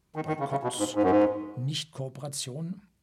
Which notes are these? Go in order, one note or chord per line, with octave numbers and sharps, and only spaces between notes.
D#3
D#3
C#3
C#3
B2
G#2
G#2
F#2
G#2